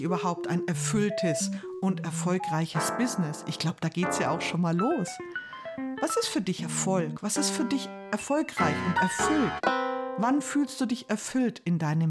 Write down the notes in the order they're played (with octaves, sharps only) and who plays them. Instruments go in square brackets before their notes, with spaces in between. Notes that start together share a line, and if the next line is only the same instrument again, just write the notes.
[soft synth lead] G#4
F4
D3
E5
G3
F#4
E3
E3
G#5
[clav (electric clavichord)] E3 F3 G3 A3 D#4 E4
F2 C#3 D4
[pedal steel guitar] E6
C5
F#5
F4
F#6
C6
E5
C4
A4
E6
A4
[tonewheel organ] D#3 A#3
[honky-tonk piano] G3
E7
F#2 B2 E6 B6 C7
A#5 F#6 A6
D2 G#4 C#6
[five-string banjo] C4 B4